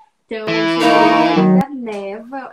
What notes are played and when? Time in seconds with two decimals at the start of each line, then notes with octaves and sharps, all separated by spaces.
0.48 E3
0.81 A#3 D#4 D#5 A#5 C#6
1.36 D#3 F#3